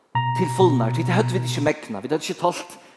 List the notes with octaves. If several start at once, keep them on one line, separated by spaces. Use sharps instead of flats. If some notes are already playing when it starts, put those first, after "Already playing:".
B2 A#5
B2
B2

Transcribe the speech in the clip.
til fullnar. Det hadde vi ikke megna, vi hadde ikke talt